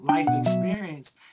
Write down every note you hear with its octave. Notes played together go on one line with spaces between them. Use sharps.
D4 G5
B2 F#5
F#3 E5